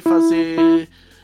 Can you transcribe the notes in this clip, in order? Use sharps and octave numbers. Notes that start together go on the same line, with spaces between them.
E4
E4